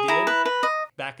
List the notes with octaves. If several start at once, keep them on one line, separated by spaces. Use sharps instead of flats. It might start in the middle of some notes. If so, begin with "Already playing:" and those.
Already playing: G#4
E4 A#5
B4
B4
D#5